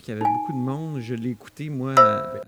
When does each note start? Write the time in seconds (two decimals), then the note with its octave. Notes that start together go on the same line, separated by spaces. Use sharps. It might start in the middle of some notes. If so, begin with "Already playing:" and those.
0.21 D#4 G#5
1.97 C5 E5 B5 E6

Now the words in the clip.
qu'il y avait beaucoup de monde. Je l'ai écouté, moi, Mais-